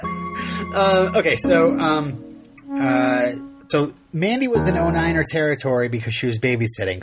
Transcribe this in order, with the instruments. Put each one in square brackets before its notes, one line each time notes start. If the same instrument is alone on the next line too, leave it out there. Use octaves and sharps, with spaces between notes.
[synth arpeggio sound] E2 F3 G#3 C#6 C7
C2 A#3 C#4 D#4 C#5
[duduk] C#4
[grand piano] D#2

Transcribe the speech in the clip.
uh, okay, so um, uh, so Mandy was in 09er territory because she was babysitting.